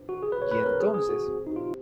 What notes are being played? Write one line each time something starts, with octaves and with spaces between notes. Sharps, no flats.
F#4
G#4
B4
C#5
B4
A#4
G#4
G#4
F#4
D#4
F4